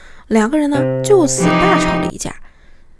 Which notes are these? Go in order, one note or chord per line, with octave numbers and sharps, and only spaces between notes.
C3
E3 F3 D#4 G4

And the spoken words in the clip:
两个人呢就此大吵了一架。